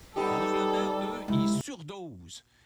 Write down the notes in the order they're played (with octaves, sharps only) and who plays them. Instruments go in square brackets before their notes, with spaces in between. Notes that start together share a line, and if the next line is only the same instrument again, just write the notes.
[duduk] G3 [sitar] B3 D#4 G4 [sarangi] A4
[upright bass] C#3 G#3 [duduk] E4